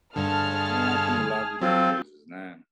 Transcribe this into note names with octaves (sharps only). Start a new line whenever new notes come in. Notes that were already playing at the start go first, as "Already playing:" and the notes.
G2 D3 G#4 A5 F6
F#3 C4 F4 A4